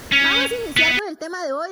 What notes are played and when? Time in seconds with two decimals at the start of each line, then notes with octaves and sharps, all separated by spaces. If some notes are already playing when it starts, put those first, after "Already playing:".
0.12 C#4
0.77 B3